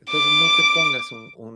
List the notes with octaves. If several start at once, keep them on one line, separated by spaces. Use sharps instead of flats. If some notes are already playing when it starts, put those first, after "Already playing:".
D6